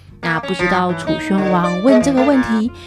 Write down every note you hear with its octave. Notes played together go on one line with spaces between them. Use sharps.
A#3
C#4
F3
E3
D#4
D3
D5
G#3
E3
A3
A#2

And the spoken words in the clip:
那不知道楚宣王问这个问题